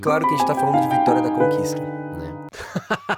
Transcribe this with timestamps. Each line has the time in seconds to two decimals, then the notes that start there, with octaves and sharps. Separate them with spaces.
0.06 C4 D6
0.24 B5
0.40 C4 G#5
0.57 G5
0.74 D#4 F5
0.91 G5
1.07 D#4 G#5
1.40 D3 B4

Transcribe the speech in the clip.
claro que a gente tá falando de vitória da conquista. né?